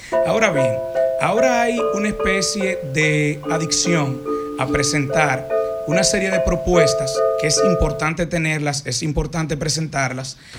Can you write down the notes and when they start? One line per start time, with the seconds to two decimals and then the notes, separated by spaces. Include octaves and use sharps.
0.12 F4 C5 E5 B5
0.54 F4 C5 E5 B5
0.95 C5 E5 G5
1.37 C5 E5 G5
1.77 A4 D5 A5 C6
2.19 A4 D5 A5 C6
2.60 C5 G5 C6
3.01 C5 G5 C6
3.43 D4 A4 C5 G5 C6
3.84 D4 A4 C5 G5 C6
4.26 D4 F4 A4
4.67 D4 F4 A4
5.08 A4 C5 E5 A5
5.50 A4 C5 E5 A5
5.91 C5 E5 A5 C6
6.32 C5 E5 A5 C6
6.74 A4 C5 E5
7.15 A4 C5 E5
7.57 A4 C5 E5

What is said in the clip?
Ahora bien, ahora hay una especie de adicción a presentar una serie de propuestas que es importante tenerlas, es importante presentarlas,